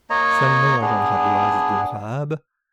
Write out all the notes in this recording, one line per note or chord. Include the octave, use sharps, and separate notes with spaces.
A#3 C#5 D#5 A#5
B3 D4 G#4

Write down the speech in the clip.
Salmon engendra Boaz de Rahab,